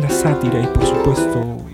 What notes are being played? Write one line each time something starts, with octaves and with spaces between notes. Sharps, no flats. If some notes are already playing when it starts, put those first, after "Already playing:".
Already playing: C5
G3 C4 F4 F#4
F4
E3 F#4
G4
G3 C4 F4 G#4
A4
A#4
E3 B4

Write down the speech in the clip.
la sátira y por supuesto